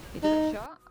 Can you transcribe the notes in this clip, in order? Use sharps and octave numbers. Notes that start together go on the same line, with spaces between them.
D#4